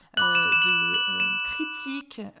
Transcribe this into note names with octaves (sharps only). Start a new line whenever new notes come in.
B5 D6 F#6 F#7
E7
E7
F#7
E7
F#7
E7